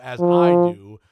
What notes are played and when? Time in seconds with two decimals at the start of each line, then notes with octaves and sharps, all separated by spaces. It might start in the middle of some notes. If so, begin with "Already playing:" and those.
0.20 F3